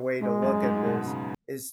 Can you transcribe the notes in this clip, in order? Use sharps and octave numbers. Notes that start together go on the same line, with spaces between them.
G#2 G#3
F#2
G#2
G#2
B2
C#3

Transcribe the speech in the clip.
way to look at this is